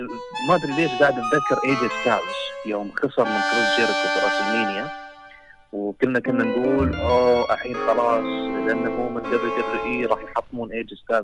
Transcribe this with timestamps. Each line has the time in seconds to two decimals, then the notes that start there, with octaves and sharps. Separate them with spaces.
0.08 B4
0.34 A5
0.70 F#4
1.23 D#6
1.44 G#5
1.68 A3
1.89 C5
2.27 C#5
3.24 D4 G5
6.26 C4
6.44 B4
6.65 D4
6.79 E2
6.93 F5
7.10 C#6
7.74 D#3 C4 F#4 G#4 A#4 C#5
8.08 E3 A3 C4
9.24 A3 C#4 C5